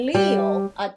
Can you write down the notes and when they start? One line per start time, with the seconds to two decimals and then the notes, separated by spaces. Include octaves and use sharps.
0.15 G3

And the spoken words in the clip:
Leo at